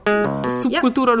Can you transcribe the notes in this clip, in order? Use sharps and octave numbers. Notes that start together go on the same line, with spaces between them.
G#3
C#2
B2